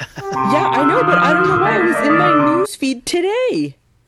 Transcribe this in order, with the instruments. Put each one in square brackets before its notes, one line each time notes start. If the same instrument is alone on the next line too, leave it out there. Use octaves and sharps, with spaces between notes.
[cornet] G4
[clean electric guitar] C3
C3
C3
[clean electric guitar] D3 [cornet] F4
[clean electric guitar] D#3
F3
F3
[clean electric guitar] D#3 [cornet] F4
[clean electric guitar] D3
[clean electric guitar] A3 [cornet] D#5
[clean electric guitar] A#3
[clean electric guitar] A3 [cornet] D5
[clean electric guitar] D#3
D3
C3